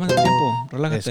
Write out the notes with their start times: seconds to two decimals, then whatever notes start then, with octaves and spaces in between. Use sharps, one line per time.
0.09 C5
0.17 F5
0.25 A#5